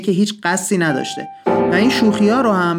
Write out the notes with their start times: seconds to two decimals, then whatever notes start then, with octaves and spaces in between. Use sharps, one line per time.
0.90 G5
1.46 A1 D#2 F3 G3 B3 D5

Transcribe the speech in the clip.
که هیچ قصدی نداشته. و این شوخی ها رو هم